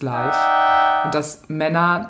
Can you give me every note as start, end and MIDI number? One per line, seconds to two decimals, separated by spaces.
0.14 1.19 63
0.14 1.19 74
0.14 1.19 76
0.14 1.19 78
0.14 1.19 79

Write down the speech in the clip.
gleich. Und dass Männer